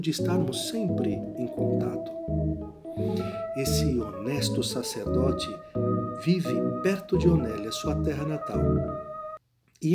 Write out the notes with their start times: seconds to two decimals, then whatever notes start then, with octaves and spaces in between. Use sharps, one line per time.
0.18 A2 F#3 C#4
0.30 G#4
0.41 F#4
0.53 E4
0.65 D#4
0.76 E4
0.89 G#2 E3 G#3 B3 E4
0.99 F#4
1.11 E4
1.23 D#4
1.35 E4
1.46 D#4
1.57 A2 F#3 B3 D#4 E4
1.70 E4
1.81 F#4
1.93 E4
2.28 D#2 D#3 G#3 D#4
2.61 G#4
2.85 E4
2.97 G#2 F#3 A3 E4
3.08 G#4
3.19 E5
3.32 E5
3.66 D#2 D#3 A3
4.01 D#5
4.13 C#5
4.25 B4
4.37 A2 G#3 C#4
4.71 A4
4.83 A4
4.94 B4
5.06 E2 D#3 F#3 C#4 D#5
5.75 A2 F#3 B3 D#4 D#5
6.45 B2 F#3 B3 D#4 D#5
7.14 D#2 D#3 G#3 B3 B4
7.22 A4
7.32 G#4
7.40 E5
7.49 D#5
7.83 D#2 D#3 G#3 D#4
8.19 C#5
8.30 E5
8.41 D#5
8.53 D#2 C#3 F#3 A3 D#4 E5
8.65 D#5
8.76 E5
8.88 D#5